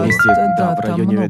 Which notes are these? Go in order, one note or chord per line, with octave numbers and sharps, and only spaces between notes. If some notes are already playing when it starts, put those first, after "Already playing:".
B6
F6
F5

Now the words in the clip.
На месте, да, да, в районе